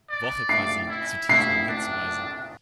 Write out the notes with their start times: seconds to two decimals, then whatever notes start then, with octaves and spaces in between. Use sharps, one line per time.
0.09 D5
0.49 C7
0.88 E4
1.29 E4 C7
1.69 D4